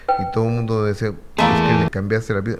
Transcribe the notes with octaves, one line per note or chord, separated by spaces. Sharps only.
B4 G5
E3 A3 A#3 G#4 F5 C6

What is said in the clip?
y todo el mundo decía, es que le cambiaste la vida.